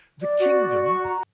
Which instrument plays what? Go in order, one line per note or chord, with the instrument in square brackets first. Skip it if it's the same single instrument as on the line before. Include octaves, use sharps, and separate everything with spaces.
[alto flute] D5
[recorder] F#4
[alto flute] C#6
A#5